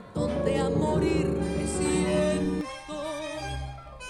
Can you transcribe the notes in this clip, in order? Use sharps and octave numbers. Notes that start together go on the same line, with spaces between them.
D2 D5
F3 C#5
A4
D3 A#4
D2 G#4
F#4
D2 G4
F3
D3
D2
F#2 F#4
F#3
D3
F#2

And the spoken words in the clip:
donde a morir me siento.